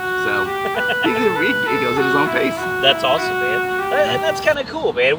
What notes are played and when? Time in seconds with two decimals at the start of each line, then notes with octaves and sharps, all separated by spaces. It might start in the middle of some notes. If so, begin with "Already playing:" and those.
Already playing: F#4
0.45 G4
0.75 B4
1.05 A4
1.36 B4
1.67 A4
1.97 F#4
2.27 E4
2.57 F#4
2.88 E4
3.18 F#4
3.79 G4